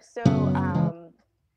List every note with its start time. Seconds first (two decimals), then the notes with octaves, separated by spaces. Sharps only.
0.25 F#2 C#3 F#3 B3
0.74 C#3 E3 G#3